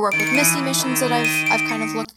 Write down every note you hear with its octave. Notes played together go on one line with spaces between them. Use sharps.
D#3 D7
C#7
D7
E3 D#7
E3
D#3
D#3
D#7
D7
C#7